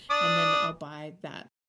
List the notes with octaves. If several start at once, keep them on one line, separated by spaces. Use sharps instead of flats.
D4 D5 D#6